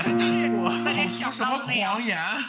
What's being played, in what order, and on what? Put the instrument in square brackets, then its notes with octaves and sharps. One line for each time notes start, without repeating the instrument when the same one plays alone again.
[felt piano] A#2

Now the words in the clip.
打就是出什么狂，言？